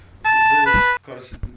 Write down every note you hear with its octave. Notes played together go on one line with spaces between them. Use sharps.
A5
B4